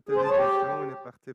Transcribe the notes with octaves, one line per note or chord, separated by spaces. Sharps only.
G#4
C5
A5
C#5
G4